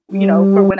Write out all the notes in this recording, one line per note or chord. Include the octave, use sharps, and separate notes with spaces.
G3